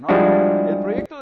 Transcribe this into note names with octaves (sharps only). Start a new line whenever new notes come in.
F3 G3 G#3 D4 E4 F#4